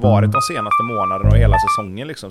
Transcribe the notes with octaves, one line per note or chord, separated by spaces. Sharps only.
G#2
D#6
D6
G#1
A5
D6